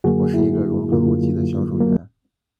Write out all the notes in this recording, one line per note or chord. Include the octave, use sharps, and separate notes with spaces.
F#2 D3 F#3 A#3 F#4 G#4
E4
F#2 D3 F#3 A#3 F4
F#3 A#3